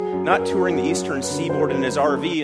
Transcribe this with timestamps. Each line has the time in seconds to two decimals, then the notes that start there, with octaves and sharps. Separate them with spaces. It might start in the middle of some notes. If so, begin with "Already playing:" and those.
Already playing: F#3 G#4
0.13 F#2
0.32 F#3 A#4
0.51 F#2
0.71 F#2 F#4
0.90 F#2
0.97 F#4
1.10 F#3
1.23 B4
1.30 D3
1.49 F#3 C5
1.59 A#4
1.68 F#2 B4
1.88 F#2
2.07 F#2 A4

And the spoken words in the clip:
not touring the eastern seaboard in his RV